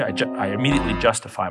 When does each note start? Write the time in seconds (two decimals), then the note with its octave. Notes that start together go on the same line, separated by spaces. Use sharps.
0.08 F#2 C4 D#5
0.71 G1 F2